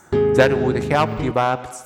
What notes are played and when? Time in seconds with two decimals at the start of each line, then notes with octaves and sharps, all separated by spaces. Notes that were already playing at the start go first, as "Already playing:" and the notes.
0.12 D#2 G#2 C3 G#4
0.99 A2
1.17 G#1 D#3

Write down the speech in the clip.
that would help develop